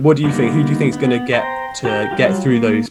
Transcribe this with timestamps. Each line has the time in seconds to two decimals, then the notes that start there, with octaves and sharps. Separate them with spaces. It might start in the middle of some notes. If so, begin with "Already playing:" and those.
0.24 D3 G3 A#3 B3 D#4
0.93 B3
1.33 C5 G5 A#5
1.85 G4 A#4 G5
2.11 F#3 G3 F4 G4
2.48 A#3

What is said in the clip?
what do you think? Who do you think is going to get to get through those